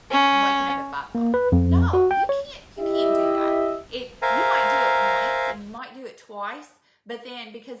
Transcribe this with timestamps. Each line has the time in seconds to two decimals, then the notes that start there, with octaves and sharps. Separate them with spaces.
0.11 C#4
1.15 A#3
1.34 B4
1.52 F2
1.93 F#4
2.11 G5
2.29 C#5
2.79 E4 G4 D#5 E5
4.22 A#4 C5 E5 F5 G#5 A#5